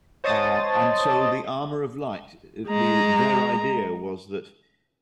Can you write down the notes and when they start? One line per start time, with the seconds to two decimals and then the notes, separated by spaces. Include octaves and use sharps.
0.24 C5 C#5 D#5 A5 D#6 A6
2.67 G#3 A#5